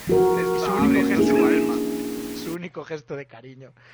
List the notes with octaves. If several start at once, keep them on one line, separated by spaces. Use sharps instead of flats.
F3 F#4 A#4
A#3 C#4
A#3 D4 E4 G#4